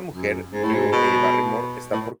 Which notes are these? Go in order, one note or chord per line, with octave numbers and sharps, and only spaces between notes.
F#2
G#2
A2
G#2
B2
A2